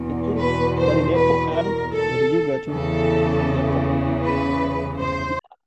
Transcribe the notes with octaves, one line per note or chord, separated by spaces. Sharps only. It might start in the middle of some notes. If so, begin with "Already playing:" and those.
Already playing: E2 B2
B4
C5
B4
A#4
A4
E2 C#3 E3 A4
B4
C5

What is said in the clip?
Itu dari Depok kan? Ngeri juga cuy. Depok. Awalnya dari Depok cuy.